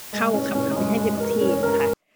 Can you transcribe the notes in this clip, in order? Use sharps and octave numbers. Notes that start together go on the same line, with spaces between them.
G#3
C#4
C#4
G#3
G#3
A#4
C#4
A#4